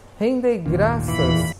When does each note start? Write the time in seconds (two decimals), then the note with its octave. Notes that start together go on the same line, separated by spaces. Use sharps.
0.66 G#1 D#2 A#2 D#3 D4
1.08 E2 E3 B5